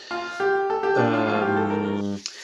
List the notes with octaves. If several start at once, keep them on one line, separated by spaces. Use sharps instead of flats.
F4
G4
A4
G4
D4
F4
A2 F3 A#3 F4
G4
A4
A#4
A#4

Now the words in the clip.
Euh,